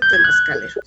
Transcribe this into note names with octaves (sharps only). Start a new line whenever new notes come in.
G6
G#6
F#6